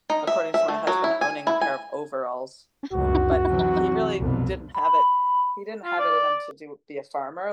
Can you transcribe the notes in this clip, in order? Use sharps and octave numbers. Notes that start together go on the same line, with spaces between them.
D#4
E5
E5
A3
F#3
E4
G#5
E4
G#5
F1 C#2 F#2 F#4
C3 E3 F#3
C2 F2 B2
B5
F4
D5